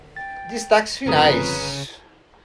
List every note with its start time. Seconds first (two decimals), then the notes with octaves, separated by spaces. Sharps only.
0.16 G5 A6
1.06 G1 F2 C#3 C#4 B4 A#5 D#6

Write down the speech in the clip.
destaques finais.